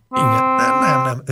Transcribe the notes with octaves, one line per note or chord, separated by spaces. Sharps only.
C4